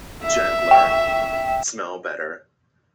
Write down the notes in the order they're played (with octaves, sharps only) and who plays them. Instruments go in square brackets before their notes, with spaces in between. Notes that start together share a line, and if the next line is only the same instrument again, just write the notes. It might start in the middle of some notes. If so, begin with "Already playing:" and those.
[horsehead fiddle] E5
[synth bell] G5